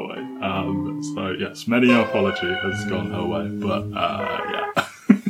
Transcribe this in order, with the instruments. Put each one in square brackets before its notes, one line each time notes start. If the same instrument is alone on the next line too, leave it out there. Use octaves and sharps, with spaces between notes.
[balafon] C4 G4
D#3 D4
[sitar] A2 C5 [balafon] G#4
[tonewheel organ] F#5
G#2
B4
G#4